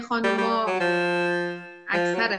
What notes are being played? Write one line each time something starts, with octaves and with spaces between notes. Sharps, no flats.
G3
G3
F#3
F3
F3
F#3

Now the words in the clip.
خانوما اکثر